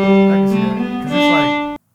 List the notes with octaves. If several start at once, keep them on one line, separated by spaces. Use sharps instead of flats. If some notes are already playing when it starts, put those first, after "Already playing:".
Already playing: G3
A3
B3
D4